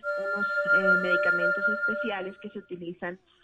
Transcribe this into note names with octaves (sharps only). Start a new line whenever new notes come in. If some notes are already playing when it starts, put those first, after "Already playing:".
D5 F6